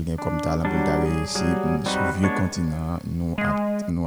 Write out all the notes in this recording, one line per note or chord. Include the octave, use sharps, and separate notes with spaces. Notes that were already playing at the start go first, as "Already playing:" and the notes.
D4
F#3 G3 D4
G#4
F#3 G3 G#4
G3 C4 D#4 F#4 B4
G#3 B3 D4 C#5
G#3